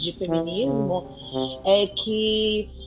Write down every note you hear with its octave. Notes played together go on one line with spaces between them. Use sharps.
E3
C#3
C3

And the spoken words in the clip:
de feminismo é que